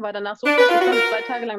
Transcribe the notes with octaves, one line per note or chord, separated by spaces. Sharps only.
D4
B4
F4
F#4
A#4